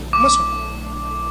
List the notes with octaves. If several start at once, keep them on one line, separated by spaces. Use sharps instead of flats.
D6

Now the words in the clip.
Uma só.